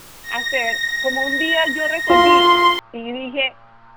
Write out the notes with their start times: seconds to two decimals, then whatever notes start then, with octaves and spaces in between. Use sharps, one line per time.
0.22 A#6
2.10 F4 C6